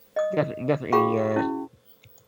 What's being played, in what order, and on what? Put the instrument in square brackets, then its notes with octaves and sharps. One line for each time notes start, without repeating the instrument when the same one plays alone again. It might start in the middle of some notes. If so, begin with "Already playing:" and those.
[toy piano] D#5 D#6
F#4 G#4 F5 G5 B5 C#6
C#4 E4